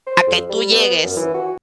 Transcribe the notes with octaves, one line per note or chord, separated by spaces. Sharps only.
C5
F2
G3
B3
F#2
E3
F#4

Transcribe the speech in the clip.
a que tú llegues